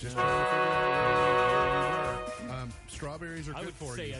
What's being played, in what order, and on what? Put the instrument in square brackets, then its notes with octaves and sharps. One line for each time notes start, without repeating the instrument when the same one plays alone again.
[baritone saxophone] F#3 [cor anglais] F#4 [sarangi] B4 [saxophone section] D#5